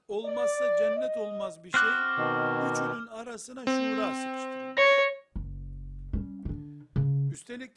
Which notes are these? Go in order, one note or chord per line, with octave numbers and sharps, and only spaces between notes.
D5
D#5
C4 F#4 D6 F6 F#6
B2 D#3
C4
C#5 A#6
F#1
G3 C#4
D3 D4
C#3